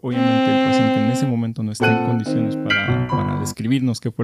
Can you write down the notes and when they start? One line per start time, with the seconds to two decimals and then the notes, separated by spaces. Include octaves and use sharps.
0.15 C4
1.80 A#2 C4 A4 F#5 F#6 D#7
2.26 D#3 C4
2.70 F6 G6 B6 C7 D7 F#7
2.88 B1
3.09 G1 B5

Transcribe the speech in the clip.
Obviamente el paciente en ese momento no está en condiciones para, para describirnos qué fue